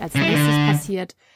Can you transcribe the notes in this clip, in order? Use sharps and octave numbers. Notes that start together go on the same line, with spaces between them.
C#3
E4
E3
D3